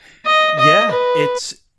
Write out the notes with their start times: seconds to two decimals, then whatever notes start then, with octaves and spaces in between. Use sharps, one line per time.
0.26 D#5
0.59 D#5
0.91 B4